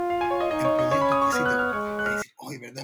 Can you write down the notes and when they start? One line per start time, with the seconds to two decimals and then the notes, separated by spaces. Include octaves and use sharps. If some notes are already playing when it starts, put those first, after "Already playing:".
Already playing: F4
0.10 F5
0.21 G#5
0.31 C#5
0.40 D#5
0.51 D#4 D#5
0.65 C#5
0.79 D#5
0.91 C#4 C#5
1.01 B5
1.12 D#6
1.22 C#6
1.32 B3 F6
1.46 F#6
1.59 F6
1.73 G#3 C#6
1.99 F#6
2.06 F6